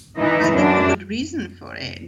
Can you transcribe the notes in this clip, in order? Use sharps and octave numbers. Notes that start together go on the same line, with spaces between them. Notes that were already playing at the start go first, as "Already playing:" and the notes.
E3 D#4
F#2 D4